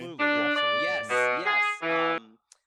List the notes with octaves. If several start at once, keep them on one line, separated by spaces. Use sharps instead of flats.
D4
D5
B2
G#4
E3